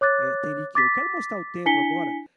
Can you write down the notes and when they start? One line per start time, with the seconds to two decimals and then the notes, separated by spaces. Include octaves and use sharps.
0.01 C#5 D6 F#6 A6
0.75 D6 A6 B6
1.66 D4 E4 G#5 B6 C#7 G7